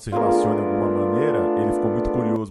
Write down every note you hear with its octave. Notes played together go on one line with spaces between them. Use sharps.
A3 B3 D4 F4 G#4 A#4